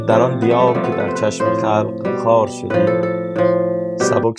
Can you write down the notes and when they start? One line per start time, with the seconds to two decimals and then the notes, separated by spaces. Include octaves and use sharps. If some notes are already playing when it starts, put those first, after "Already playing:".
Already playing: A2 D4
0.10 C3 F3
0.42 B3
0.51 A3
0.59 G3
0.67 A3
0.75 C3 F3 G3
0.84 B3
0.92 A4
1.00 B4
1.08 C5
1.15 B4
1.40 A2 C5
1.45 F3
2.05 B2 G3
2.70 A2 F3 B4
2.87 A4
3.03 A4
3.36 A2 F3
4.00 B2 G3 G4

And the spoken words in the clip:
در آن دیار که در چشم خلق خار شدی. سبک